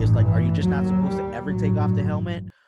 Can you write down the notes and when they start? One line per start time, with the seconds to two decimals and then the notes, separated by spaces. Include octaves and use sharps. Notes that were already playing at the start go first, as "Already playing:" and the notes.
Already playing: A1 G2
0.19 E3
0.61 D#2 F#3
1.04 G3
1.46 A1 G2 F#3